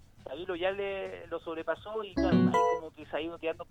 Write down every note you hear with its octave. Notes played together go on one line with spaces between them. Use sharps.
C2 C#4 E4
A2 C#3 F3 F#3 B3
A4 B4 F5 B5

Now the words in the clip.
Sabilo ya le, lo sobrepasó y claro, ahí como que se ha ido quedando un